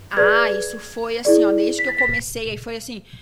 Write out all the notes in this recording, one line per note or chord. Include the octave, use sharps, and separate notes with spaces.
G#4 B4 D5 G#6
E4 G#4 D5
B6
A6
B6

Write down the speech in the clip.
Ah, isso foi assim, ó, desde que eu comecei, aí foi assim,